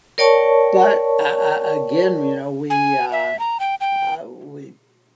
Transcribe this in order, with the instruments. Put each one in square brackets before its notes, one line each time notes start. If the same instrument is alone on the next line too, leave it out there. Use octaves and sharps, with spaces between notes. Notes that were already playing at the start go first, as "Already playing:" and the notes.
[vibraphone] A#4 C#5 D5 G5 A5 C#6
[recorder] G#5
E5
A#5
G5
G5